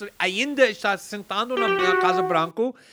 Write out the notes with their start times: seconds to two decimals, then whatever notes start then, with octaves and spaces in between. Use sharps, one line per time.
1.57 G4
1.68 G4
1.79 F#4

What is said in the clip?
Ainda está sentado na, na Casa Branca,